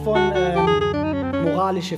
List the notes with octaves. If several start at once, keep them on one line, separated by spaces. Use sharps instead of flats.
F#4
F#4
G4
G#4
G#4
D4
D#4
C#4
C4
C#4
D4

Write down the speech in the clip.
von ähm, moralische